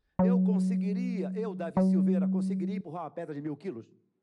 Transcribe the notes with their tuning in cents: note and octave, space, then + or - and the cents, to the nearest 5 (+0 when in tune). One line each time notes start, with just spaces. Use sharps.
F#3 +10
F#3 +40